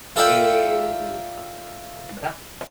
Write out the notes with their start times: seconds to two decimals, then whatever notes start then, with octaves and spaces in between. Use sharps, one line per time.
0.16 F4 A4 A#4 D5 E5 G5